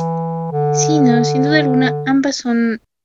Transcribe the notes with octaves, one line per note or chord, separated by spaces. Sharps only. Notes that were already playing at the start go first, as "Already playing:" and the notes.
Already playing: E3
D3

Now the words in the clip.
Sí, no, sin duda alguna, ambas son